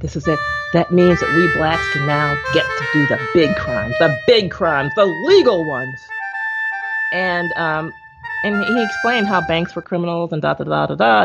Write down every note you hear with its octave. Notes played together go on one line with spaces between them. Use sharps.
D5
A4
G4
A4
G4
A4
C5
A4
A#4
A4
D#5
D#5
D#5
A5
A#5
A5
A5
G5
A5
G5
A5
A#5
A5
F5
F5
G5